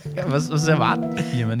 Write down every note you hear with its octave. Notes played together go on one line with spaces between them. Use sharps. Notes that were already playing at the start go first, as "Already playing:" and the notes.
D3
B3
B3
E3
A#3
E5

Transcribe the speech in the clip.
ja, was, was erwarten Firmen?